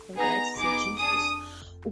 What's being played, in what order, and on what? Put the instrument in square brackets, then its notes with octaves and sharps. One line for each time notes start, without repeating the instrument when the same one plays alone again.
[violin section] B3 D#4 G#4 A#5
B3 D#4 G#4 D6
D4 G#4 D#6